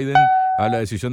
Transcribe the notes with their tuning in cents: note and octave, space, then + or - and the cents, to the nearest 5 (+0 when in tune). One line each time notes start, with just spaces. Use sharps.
F#5 +30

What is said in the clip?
Biden a la decisión